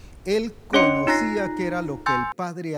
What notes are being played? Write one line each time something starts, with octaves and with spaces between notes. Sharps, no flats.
C#4 D4 C#5 D#5 C6 C#7
D#4 F4 A#5 F#6 A#6 C7
G#5 C6 E6 G6 A6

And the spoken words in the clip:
Él conocía que era lo que el Padre